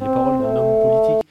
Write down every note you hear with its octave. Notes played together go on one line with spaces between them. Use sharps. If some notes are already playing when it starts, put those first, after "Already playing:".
Already playing: C4
A3